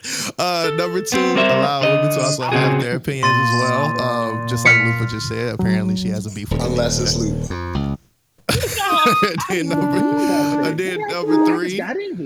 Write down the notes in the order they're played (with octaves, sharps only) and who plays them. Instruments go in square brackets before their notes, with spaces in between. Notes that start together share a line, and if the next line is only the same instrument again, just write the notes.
[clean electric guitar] A4
B3 C4
G3 C4 A#4 C5 E5
D3 D#5
C#3 C4 D#4 F#4 G#4
[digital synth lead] A#2 [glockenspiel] C6 A6 D#7
[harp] F6 B6 C#7
[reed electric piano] F#3
[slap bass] D#1
F2
C#2
[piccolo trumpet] D#6
[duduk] D4
[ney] D#4 [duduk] G#4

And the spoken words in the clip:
Uh, number two, allow women to also have their opinions as well. Um, just like Lupa just said, apparently she has a beef with unless it's Looper. Then number, and then number I three, got.